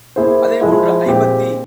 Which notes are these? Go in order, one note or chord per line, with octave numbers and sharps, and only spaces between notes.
A#3 E4 G#4 C5
F3 G#3 E4
A#2 G#3 C4 G4